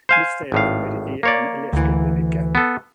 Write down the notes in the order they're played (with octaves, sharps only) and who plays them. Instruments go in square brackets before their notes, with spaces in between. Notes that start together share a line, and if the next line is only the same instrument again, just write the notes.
[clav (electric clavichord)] C5 F5 G#5
G#1 A2 F5
A#3 C#5 D5
[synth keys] D2 E3
[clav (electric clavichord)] B3 A4